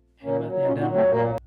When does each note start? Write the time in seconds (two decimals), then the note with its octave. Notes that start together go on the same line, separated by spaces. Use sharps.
0.23 A#2 A#3 C#4
0.45 F#3
0.61 D#4
0.67 A#2 C#4 F4
0.81 D#4 F#4
0.89 F#3
0.95 A3 C4
1.09 A#2 A#3